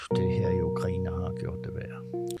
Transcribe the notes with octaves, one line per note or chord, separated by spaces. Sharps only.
B2 F#3 A#4
A#4
F4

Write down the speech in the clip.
det her i Ukraine har gjort det værd.